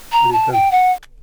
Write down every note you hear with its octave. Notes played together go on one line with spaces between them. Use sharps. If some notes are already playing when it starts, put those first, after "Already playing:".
A#5
A5
G5
F#5